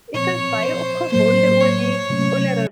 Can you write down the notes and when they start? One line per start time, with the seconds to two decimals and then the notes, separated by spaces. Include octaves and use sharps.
0.14 A#2 F3 C4 C#5
0.63 C5
1.12 A2 F#3 A#3 C5
1.61 C#5
2.10 C3 F#3 A3 C#4